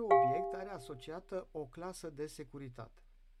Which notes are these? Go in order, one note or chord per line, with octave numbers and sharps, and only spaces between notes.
G4 F5 G#5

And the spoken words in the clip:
obiect are asociată o clasă de securitate.